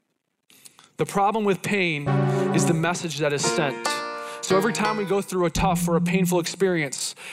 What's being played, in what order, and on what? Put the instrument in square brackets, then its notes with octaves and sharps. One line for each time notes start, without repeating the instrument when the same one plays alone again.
[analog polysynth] C#3 G3 F#4
[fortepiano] A#3 F4 A#4
[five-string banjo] D4
[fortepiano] D#3 [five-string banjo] A#3
[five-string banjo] B4
[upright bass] E3 F3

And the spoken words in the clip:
The problem with pain is the message that is sent. So, every time we go through a tough or a painful experience,